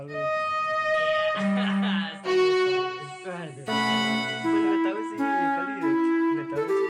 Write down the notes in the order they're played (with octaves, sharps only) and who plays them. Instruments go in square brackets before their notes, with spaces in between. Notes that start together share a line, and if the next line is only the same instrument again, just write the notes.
[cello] D#5
G3
[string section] F#4
[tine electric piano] A3 C#4 [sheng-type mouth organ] F#5 [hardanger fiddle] B5
[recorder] E4
C#4
E4
A4
G4